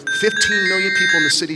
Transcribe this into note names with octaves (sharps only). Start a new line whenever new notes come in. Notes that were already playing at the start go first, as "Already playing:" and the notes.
G6
G#6
A#6
C7
G6
G#6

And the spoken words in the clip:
15 million people in the city.